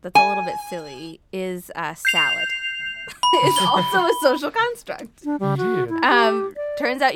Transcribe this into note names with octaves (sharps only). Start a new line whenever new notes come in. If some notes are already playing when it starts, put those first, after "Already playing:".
G#5
G6 C7 F7
B5
G7
D4
G3
F#4
E4
G4
D5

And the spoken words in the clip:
that's a little bit silly is uh, salad. it's also a social construct. Indeed. Um, turns out